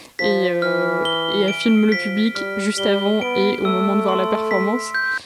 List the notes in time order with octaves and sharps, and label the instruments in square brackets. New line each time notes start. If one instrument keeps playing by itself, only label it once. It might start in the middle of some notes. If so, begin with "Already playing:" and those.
[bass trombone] F3 [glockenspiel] B6
[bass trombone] E3 [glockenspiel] F6
[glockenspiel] G7
D7
[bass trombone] F3 [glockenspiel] B6
[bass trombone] G3 [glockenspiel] F6
[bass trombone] G3 [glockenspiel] G7
[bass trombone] B3 [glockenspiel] D7
[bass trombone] A3 [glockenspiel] E6
[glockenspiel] C6
B6
G6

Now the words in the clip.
et, et elle filme le public juste avant et au moment de voir la performance.